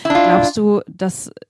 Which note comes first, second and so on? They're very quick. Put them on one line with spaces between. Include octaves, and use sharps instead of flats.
E4 D4 F4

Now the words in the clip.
glaubst du, dass